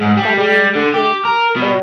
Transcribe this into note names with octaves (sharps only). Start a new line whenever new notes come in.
G#2
G3
G3
D3
G4
A#4
B2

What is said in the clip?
un parente eh,